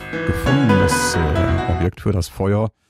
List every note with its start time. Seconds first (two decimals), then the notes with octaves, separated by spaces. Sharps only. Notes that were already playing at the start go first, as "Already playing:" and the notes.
Already playing: G#1
0.13 E3
0.46 D3 C#4 C#5
0.69 B3 B4
0.79 E1
0.91 B3 B4
1.13 B1 F#4
1.35 E4
1.48 B2
1.58 F#4